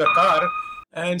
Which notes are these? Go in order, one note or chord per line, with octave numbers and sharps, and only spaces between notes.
D#6